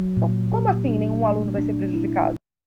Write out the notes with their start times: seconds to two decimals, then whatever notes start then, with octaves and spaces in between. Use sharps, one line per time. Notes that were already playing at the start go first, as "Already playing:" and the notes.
Already playing: F#3
0.17 A#2
0.53 G4
0.88 D4
1.23 A3
1.58 D4
1.94 E4